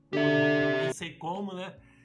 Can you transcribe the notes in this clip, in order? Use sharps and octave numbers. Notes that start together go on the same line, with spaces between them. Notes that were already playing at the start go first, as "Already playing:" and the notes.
D3 G4 E5